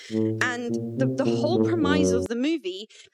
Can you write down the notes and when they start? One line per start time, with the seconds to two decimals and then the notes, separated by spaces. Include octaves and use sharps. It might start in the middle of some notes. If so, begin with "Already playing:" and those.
0.11 A2
0.69 A#2
0.97 C3
1.25 A#2
1.54 A2
1.82 F#2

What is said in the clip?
And the, the whole premise of the movie,